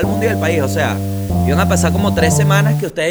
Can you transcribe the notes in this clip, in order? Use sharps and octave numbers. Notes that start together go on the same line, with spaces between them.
G2
F2
G2
F2
D3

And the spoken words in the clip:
el mundo y el país. O sea, iban a pasar como tres semanas que ustedes